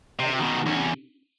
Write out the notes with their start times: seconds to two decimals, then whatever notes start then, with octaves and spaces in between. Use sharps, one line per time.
0.20 C3
0.39 B2 D#3
0.66 E2 C#4